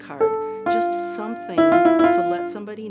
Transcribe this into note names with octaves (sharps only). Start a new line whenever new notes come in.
A4
F4
E4
F4
E4
E4
F4